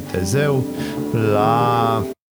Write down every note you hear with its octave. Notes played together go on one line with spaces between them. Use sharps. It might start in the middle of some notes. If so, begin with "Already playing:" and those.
Already playing: G1 C#3
G3
F2
D3
D2
D2
C3 G#4
D#3
F2 G4
A3